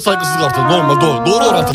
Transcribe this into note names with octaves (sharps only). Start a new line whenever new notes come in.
F#4
F4
D#4
F4
A#3
C#4
B3